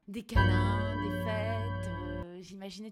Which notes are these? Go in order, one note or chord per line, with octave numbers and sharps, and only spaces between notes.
A#1 G2 C#5 B5 G6